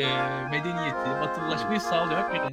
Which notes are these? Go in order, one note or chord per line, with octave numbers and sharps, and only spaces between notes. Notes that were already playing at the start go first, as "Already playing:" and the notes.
A#3 D4 F4 F5
G#5
G5
A#3 D#4 G#5
F5
D#5
G#3 C4 F4 A#4
C5
A#3 F4 G#4
A#3 F4 G#4
G3 C4 D#4 G5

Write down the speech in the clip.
e, medeniyeti, batılılaşmayı sağlıyor. Hakikaten